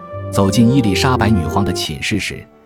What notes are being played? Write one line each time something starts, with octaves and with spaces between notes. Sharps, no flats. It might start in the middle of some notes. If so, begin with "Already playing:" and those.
Already playing: F3 D5
G2
D2 D5
C5
G3
A#4
F3 G4
F2
A#3 F4
G2
G4
G1 F4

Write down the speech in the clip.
走进伊丽莎白女皇的寝室时，